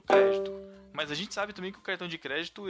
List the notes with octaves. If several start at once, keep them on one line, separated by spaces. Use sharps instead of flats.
G3 G4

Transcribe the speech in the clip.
crédito. Mas a gente sabe também que o cartão de crédito